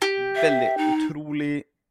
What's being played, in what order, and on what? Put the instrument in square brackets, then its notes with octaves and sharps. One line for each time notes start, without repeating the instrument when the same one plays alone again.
[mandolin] G4
[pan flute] E5
D#4